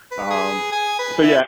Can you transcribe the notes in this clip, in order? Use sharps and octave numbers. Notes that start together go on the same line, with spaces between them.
B4
G#4
G#5
B4
E4